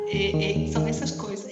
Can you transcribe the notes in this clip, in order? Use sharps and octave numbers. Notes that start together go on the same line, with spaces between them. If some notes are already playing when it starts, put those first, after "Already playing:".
Already playing: G#4
D#2
D#3
D#2
D#3
E2